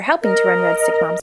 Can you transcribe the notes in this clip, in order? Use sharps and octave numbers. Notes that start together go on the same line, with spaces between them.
A#4 D#5